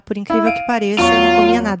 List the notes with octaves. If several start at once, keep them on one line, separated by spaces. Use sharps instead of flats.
E4
F5 D7 D#7
E2 F#3 F4 C#6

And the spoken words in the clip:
Por incrível que pareça, eu não comia nada.